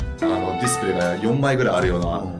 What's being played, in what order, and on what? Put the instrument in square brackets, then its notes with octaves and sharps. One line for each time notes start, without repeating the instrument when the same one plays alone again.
[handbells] E4 E5 [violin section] A4 F#5
[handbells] D#6 A#6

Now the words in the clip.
あのディスプレイが4枚ぐらいあるような